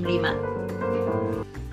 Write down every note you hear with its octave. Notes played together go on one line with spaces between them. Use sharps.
A#3 C5
D3
B4
F#3
A#3 C5
A2